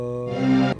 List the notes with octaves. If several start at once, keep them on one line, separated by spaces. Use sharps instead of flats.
C3 G3 C4 F5